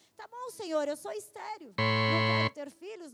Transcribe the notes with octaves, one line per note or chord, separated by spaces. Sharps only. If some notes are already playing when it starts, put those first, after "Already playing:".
A2 C#5 B5 C6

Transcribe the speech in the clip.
Tá bom, Senhor, eu sou estéreo, não quero ter filhos,